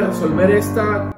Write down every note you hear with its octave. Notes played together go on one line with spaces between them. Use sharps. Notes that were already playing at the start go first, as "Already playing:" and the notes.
Already playing: A#1 A#2 F3
G1 G2 D3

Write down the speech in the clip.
resolver esta